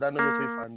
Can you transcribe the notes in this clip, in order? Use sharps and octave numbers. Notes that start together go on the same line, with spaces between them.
A#3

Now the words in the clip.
Dano, yo soy fan